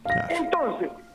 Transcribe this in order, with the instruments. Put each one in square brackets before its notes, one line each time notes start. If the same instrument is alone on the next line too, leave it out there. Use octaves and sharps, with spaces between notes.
[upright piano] F5 A#6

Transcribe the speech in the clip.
Entonces,